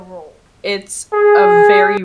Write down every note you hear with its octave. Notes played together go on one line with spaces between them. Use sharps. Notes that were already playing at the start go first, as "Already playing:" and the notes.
G#4